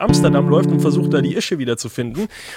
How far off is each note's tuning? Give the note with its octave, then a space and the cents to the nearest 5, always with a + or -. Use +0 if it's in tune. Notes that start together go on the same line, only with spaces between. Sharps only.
D3 -25 F3 +25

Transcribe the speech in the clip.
Amsterdam läuft und versucht, da die Ische wieder zu finden.